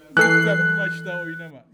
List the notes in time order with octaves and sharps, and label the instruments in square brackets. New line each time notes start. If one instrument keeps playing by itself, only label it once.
[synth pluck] E3 A4 C7 [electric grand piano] F#6